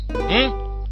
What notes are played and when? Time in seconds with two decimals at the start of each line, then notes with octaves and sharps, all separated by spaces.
0.09 D#4
0.15 B4
0.20 G4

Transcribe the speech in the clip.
Mm?